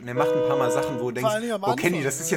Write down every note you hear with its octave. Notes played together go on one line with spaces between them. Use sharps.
D#4 B4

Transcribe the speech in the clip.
Und er macht ein paar Mal Sachen, wo du denkst, oh Kenny, das ist ja,